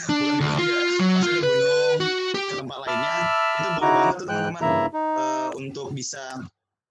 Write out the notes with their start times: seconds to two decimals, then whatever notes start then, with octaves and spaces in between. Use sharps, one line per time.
0.09 D4
0.41 D2
0.58 F4
0.99 F#3
1.23 F4
1.43 B4
2.00 F#4
2.34 G4
2.87 E5 A5 B5 D6 E6 F6
3.82 C#3 D#4 E4 F#4 A#5 D6
4.29 G#2 G#3 G5 F#6
4.62 G2 C#3 A#3 E4 E5 A#5
4.93 D#4